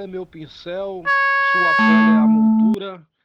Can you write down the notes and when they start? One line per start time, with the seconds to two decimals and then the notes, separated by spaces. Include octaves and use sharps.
1.07 C#5
1.79 A3